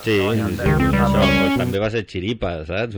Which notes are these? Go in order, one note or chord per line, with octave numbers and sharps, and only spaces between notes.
C#2 D#3
C4
G3
C#4
B2